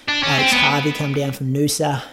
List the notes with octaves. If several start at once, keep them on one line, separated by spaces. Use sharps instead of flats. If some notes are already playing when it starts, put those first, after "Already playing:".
D4
C#4
C4
B3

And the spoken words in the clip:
Alex Harvey come down from Noosa.